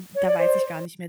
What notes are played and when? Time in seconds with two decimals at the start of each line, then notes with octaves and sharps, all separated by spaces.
0.15 C#5
0.27 D5
0.39 C5